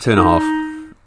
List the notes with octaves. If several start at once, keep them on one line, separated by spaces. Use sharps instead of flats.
D#4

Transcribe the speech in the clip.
Two and a half.